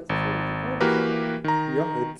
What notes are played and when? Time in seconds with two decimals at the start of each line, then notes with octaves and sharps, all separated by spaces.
0.09 G#1
0.80 E3 A#3 F#4 G4 A#4 B4
1.44 D#3 A#5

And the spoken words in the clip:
on see suur sihuke auk seal vahel. jah, et